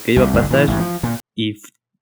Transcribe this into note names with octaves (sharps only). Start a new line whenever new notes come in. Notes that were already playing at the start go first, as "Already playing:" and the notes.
C2 A#2
G1 C2 D3
A#2 E3
A1 G#2
F3
A#2